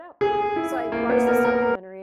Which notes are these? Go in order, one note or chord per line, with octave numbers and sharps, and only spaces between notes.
G#4
E4
A#3
B3
A#4
A#4